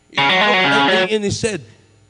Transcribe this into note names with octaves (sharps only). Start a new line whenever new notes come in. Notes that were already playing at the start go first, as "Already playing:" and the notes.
C#3
F#3
G#3
F#3
C#3
F#3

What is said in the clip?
Oh, and he said,